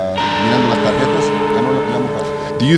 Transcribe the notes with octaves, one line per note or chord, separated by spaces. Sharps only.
D3 G#3 D4 A4 A#4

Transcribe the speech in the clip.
mirando las tarjetas, ganó la pelea muy fácil. Do you